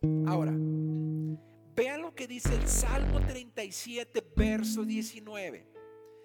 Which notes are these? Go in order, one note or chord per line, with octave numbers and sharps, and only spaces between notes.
D#3
F#1
A3 C4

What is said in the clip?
Ahora, vean lo que dice el Salmo 37, verso 19